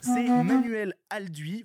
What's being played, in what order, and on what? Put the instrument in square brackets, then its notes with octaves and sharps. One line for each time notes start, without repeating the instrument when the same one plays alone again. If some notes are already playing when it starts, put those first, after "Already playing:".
[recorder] B3
B3
C4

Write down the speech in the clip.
c'est Manuel Alduy.